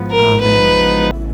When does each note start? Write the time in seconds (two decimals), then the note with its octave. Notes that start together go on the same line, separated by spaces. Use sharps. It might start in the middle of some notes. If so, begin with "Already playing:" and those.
Already playing: G#2 F3 B3
0.11 A#4
0.41 F3 G#3 B3 D#4 B4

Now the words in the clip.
Amen.